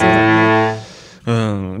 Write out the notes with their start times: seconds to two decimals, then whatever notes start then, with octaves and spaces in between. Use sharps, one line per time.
0.01 A2